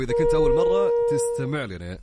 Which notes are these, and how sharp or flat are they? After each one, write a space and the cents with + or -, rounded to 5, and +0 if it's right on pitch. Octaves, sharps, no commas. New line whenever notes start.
A#4 +25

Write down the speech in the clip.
إذا كنت أول مرة تستمع لنا.